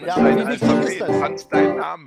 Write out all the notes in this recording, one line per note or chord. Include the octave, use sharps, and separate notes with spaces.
D3 F3 A#3 D4 G4
D3 F3 A#3 D4 G4
G2 F3 D4 G4
G2 F3 D4 G4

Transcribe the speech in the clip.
Ja, aber wie wichtig ist das? Tanz deinen Namen.